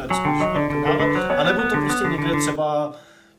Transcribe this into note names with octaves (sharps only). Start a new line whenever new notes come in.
F#3 G#5
D3 G5
F#3 D#5
D3 D5
D3 A4
D3 A#4
D3 B4
F#3 C5
B3 C#5
B3
B3
D3
B3
D3
D3
D3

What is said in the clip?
a riskuješ život a tak dále. A nebo to prostě někde třeba